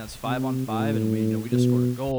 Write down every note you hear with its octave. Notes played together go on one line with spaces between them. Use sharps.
C3
A2
B2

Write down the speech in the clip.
it's five on five, and we you know we just scored a goal.